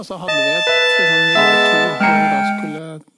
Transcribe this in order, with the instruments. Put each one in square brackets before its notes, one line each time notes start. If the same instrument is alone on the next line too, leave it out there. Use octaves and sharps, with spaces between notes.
[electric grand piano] D#5 [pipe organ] A5
[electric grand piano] B4 E5
[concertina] G#3 B3 [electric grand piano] E5 E7
[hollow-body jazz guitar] G#3 A#5 [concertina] G5 [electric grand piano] F6 C#7